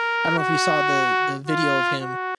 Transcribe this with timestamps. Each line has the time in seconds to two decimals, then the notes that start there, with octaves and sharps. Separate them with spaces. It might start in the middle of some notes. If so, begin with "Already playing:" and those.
Already playing: A#4
0.38 F#4
1.47 F4
2.02 F#4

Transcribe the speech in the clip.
I don't know if you saw the the video of him